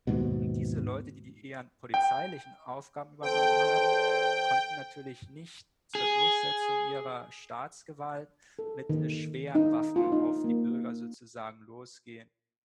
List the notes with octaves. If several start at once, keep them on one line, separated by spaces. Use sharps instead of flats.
D#2 G#2 B2
G5
E2 A4 C5 G5
G#4
A4
D#3
D#4
F4
D#4
A#3